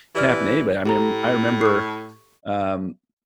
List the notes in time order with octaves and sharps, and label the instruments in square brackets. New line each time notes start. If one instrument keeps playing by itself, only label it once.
[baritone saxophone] E3 [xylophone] G4 D5 F6
[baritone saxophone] A2 [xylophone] G4 A4 A#5
[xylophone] C#6 C7